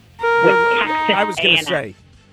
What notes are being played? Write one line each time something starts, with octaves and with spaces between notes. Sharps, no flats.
A#4
D#4